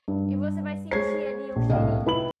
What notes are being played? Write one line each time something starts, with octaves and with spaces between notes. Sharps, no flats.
G2
G#3 C5 C#5 G#6 C7
A#1
C2 A2 D#5 F5
E4 B4 B5 F#7